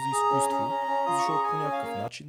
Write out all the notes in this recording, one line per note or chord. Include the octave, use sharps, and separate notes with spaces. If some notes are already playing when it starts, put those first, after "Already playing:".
Already playing: A#5
G#4
C#4
C#4
C#4
C#4
F4 D#6
C#6
G#4
A#5
G#4 G#5
C#4
F5
A#3